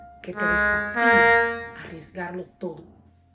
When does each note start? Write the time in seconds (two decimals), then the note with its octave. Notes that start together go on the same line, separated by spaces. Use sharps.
0.36 G#3
0.96 A#3